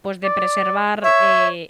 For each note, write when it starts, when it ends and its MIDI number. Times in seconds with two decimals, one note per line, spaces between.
0.24 0.79 74
1.04 1.49 73
1.04 1.48 76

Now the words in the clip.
pues, de preservar eh,